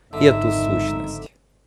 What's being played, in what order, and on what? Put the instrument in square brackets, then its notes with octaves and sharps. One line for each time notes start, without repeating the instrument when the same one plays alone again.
[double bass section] G#1 F2 [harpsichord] D3 [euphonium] D#4 [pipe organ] E5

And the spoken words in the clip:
эту сущность